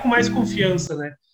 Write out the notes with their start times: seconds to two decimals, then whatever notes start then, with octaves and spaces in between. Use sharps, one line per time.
0.17 A#2 G3 A#3 E4
0.60 C#2 C#3 E3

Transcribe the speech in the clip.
com mais confiança, né?